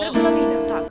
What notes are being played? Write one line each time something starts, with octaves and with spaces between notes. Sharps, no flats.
A3 A#3 D4 E4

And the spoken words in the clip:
z regulaminem, tak.